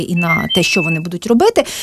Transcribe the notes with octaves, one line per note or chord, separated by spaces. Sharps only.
E7
C7
B6
G7
E7